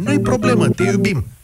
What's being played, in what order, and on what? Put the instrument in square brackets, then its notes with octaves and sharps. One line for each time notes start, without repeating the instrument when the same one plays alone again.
[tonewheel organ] A#2 G3 D5
D#5
A#2 F3 G#3 D#5
A#2 G3 F5